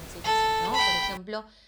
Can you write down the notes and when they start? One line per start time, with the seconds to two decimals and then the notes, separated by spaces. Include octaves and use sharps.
0.24 A4
0.74 G5 B5